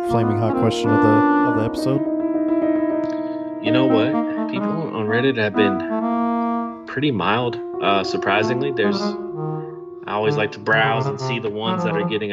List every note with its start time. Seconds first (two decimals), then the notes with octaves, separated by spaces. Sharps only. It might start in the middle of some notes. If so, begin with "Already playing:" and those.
Already playing: F4
0.10 A#3
0.22 B3 D#4
0.49 C#4
0.53 A#3 C4
0.67 A#3
0.84 B3 D4
1.15 C#4
1.46 D#4
1.78 D#4
1.92 E4
2.06 D#4
2.20 E4
2.34 D#4
2.48 E4
2.62 D#4
2.76 E4
2.90 D#4
3.66 D#4
3.89 C4
4.13 A#3
4.37 A3
4.55 G3
4.60 G#3
5.07 A#3
5.54 B3 E4
5.90 A3
6.01 A#3
7.42 F4
7.74 F#4
8.05 F4
8.36 A3 F4
8.84 G#3
8.91 G3
8.99 G#3
9.30 D#3
10.24 D3
10.71 D3
10.82 C#3
10.93 C3
11.04 C#3
11.19 C3
11.66 F#3
11.77 F3
11.88 E3
12.00 F3